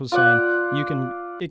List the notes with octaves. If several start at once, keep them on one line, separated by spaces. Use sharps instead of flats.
F4 D5 F#5